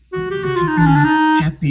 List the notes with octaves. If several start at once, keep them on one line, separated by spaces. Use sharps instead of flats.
F#4
G4
F#4
F4
D#4
D4
C#4
D4
D#4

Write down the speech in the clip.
um, it could be happy